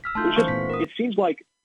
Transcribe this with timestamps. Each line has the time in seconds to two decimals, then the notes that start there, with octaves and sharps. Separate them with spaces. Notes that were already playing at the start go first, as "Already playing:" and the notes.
0.04 E6 F6 B6
0.15 A3 D#4 F4 A5 C6 G6
0.36 E3 C#4 C5 F5 C#6
0.48 A#2 A3 B3 B6
0.70 A#4 D#6